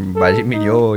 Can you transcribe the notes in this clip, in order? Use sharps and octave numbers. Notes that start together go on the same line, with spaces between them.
A4
D#4